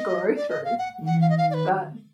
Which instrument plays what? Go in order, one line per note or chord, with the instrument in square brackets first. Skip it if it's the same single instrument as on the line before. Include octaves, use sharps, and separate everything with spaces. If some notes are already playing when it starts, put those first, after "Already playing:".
Already playing: [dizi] D#5
D5
D#5
F5
F#5
F#5
F5
D#5
F5
D5
B4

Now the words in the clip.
grow through. Mm. But